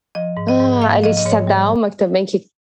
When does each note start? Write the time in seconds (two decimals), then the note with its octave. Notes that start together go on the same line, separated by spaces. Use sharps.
0.15 F3 D#5
0.37 G#2
0.48 D#5
0.60 G#2
0.82 A#3 F5
1.04 F3 D#5
1.17 D#5
1.25 G#2 C#5
1.47 G3